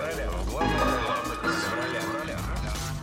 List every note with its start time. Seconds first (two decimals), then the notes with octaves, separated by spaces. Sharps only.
0.61 G#2 B2 G#5
0.78 C4 C#5 D5 D#6
1.43 F#2 E3 F6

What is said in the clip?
В главных ролях. В главных ролях. В ролях. В ролях.